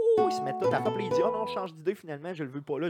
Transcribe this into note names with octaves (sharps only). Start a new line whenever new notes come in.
A3 F#4
B2 B4
A4
F#4
A4
E2 B4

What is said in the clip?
ils se mettent tout à faire. Puis là, il dit, oh non, je change d'idée finalement, je le veux pas là,